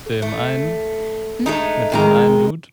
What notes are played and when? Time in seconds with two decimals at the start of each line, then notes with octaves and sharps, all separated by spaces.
0.22 A3
1.46 G#3 A3 D#4
1.92 F2 D#3 G#3 A#5